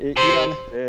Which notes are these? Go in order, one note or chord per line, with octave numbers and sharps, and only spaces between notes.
C3 C5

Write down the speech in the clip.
Iran